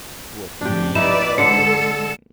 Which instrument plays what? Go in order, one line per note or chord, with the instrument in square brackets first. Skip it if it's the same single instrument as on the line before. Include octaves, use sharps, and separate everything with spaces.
[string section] F2 A2 [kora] D4 G4
[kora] D#4 E4 [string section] B4 D5 [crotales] E7
[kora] D3 [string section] G#3 A4 [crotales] C#7